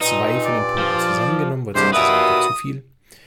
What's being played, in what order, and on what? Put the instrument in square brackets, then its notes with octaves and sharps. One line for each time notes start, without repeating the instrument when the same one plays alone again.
[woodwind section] G2 A#2 [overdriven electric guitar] D#4
[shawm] D5
[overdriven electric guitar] F3
[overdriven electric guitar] C2 G2 [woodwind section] G#3 G4 [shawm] C5
[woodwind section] D#2 A#2 E5 [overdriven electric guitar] F#4 B4 [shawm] D#6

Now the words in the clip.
zwei von den Punkten zusammengenommen, weil sonst ist einfach zu viel.